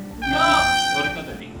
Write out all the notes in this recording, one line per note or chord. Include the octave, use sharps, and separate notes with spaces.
G5